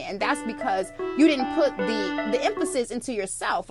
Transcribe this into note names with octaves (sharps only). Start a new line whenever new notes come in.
D4 B4
E5
E4 F#4
D4 G5
D4 B4
E5
F#4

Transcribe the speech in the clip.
And that's because you didn't put the the emphasis into yourself.